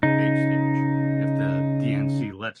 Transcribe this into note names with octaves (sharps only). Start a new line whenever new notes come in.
C#3 D#4